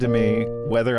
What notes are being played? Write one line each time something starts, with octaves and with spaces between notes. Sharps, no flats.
A#3 D5
A#2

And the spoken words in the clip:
to me whether